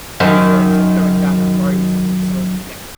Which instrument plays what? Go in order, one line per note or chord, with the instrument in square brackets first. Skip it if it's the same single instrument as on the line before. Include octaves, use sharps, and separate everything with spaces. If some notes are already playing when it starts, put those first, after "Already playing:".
[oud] F#2 D#3